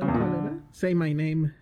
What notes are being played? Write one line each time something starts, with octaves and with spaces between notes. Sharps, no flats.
C#3
E2
A#2
D3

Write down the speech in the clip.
¿Cu- ¿Cuál era? Say my name.